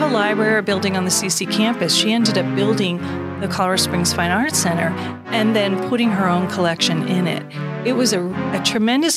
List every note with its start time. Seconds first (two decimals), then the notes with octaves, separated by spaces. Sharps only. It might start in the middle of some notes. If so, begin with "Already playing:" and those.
Already playing: D#3 G#3 B3 D4 G4
0.66 G2 E3 A3
1.42 F3 G#3 C4 E4
2.19 C3 D#3 G#3 C4
2.95 F#2 C#3 F3
3.71 F2 D3 F3 A#3
4.48 G2 D#3 F#3 B3
5.24 B2 G#3 C#4 F#4
6.00 G2 D3 F3 G#3
6.77 D3 G3 B3
7.53 D3 F#3 A3
8.30 F#2 C#3 F3 G#3 C4